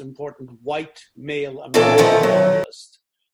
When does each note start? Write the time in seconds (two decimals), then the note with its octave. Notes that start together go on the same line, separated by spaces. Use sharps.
1.74 A#2 D#3 E3 C#4 A4 D5
1.98 D#3 F3 A3 F4 F#5
2.23 F#3